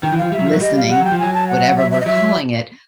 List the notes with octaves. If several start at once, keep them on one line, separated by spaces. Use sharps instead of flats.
D#3 G5
E3
F3 F5
G3 E5
F#3
F3
F#3
G3 D#5
F5
G3 F#5
F#3 G5
F3
F#3 G#5
A5
F#5
E5
E5
D#5
F#3 E5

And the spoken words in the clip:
listening, whatever we're calling it,